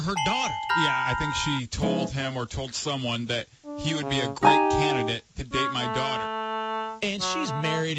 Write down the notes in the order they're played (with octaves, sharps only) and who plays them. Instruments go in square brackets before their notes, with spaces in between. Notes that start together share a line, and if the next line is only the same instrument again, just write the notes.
[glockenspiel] G#5 A5 C7 F#7 G7
A#5 B5 F6 G6 A#6 F7
[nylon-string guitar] F3 G#3 B3 C#4 D#4 E4
C3
[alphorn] D4
C#3
[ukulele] D#4 G#5 A#5 [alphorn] G4
[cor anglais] C#4
A3
F#3
A3
A3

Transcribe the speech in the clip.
her daughter. Yeah, I think she told him or told someone that he would be a great candidate to date my daughter. And she's married,